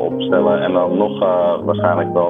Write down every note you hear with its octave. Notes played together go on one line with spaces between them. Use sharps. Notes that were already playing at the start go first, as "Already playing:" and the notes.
Already playing: C3
C4 A#4
G#3
G#4
C#3
C4 C5
C#5
G#3 C5
C#3
A#3
G3
G#2
A#3 D#5
F3 G5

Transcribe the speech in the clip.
opstellen. En dan nog waarschijnlijk wel